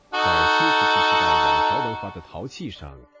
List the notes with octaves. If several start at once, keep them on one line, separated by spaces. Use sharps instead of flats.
D#4 F#4 A4